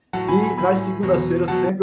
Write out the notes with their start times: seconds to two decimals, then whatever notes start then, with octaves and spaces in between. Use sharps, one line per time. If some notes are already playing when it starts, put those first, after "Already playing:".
0.13 A2 F#3 F#5 A5
0.28 G#5 B5
0.43 G#5 B5
0.57 A2 F#3 G#5 B5
1.03 E2 B2 F#3
1.48 B2 F#3 F#5 A5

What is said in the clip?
E nas segundas-feiras sempre